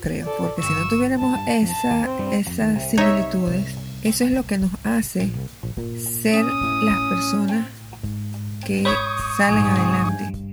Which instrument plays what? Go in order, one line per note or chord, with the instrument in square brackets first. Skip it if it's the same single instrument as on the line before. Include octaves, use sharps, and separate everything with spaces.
[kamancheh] A4 D5
C#6 E6
A5
A5
C4
[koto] D#4 [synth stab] C#5 E5
[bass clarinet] C#4 [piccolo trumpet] D#6
[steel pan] C#5 B5 [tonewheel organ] C#6 D#6 [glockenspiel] G6 G#6
[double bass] G#2 [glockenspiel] G#5 G#6